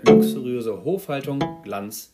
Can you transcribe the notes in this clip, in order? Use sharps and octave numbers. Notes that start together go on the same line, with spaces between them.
D3 F3 F#3 A3 C#6
E3